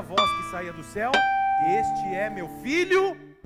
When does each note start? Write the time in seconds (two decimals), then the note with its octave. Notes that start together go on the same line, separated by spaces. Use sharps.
0.18 D6
1.14 G5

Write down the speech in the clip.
voz que saía do céu? Este é meu filho